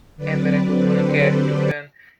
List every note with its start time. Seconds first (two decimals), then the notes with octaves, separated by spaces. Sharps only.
0.16 D3 F#3 C4 B4 D5
0.76 A4 C5
1.07 G4